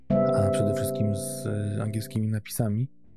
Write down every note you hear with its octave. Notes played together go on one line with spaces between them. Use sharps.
C#3 G3 B3 C5 E5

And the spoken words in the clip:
a przede wszystkim z e, angielskimi napisami,